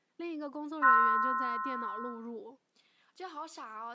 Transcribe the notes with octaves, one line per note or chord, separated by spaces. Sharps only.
C6 E6 F#6 A#6